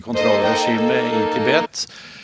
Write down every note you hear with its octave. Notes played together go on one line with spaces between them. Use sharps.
A#3 D#4 A4 C5 D#5
D#5 G5